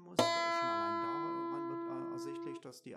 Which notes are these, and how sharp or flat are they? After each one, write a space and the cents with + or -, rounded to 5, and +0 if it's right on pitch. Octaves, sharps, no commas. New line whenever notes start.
E4 +40